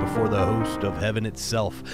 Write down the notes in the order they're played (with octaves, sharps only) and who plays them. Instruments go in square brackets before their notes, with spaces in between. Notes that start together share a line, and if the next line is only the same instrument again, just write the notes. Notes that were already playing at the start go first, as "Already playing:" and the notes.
Already playing: [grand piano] F1 F2 D#3 G3 D4
A#3
C4
D#4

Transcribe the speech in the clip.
before the host of heaven itself.